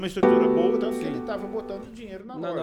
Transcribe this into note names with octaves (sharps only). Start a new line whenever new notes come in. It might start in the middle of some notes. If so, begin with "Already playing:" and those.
A3 B3 F#4 G4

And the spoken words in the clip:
uma estrutura boa, tanto sim. que ele estava botando dinheiro na, na loja.